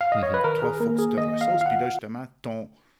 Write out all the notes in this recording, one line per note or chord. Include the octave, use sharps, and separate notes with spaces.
F5
D#5
C#5
B4
D#3 A#4
G#4
A#3 A#4
G#4
D#3 D#5
F5
F4
F5
F#5